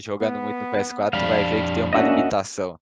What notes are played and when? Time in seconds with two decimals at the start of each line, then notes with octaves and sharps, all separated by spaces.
0.21 B3
1.13 F2 G3 C4 D4 F5 B5
1.93 A#3 C#4 D4 F#4 D#5 E5 F#5